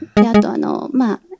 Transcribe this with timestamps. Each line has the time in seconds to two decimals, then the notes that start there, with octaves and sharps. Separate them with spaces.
0.17 G#3
0.34 G#3